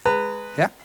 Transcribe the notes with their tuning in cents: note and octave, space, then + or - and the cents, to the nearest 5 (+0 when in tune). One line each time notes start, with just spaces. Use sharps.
G#3 +0 B4 +0 A#5 -30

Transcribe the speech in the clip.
Ja?